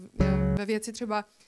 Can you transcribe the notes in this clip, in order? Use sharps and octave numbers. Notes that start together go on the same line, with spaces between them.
C#2 C#3 F#3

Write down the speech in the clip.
ve věci třeba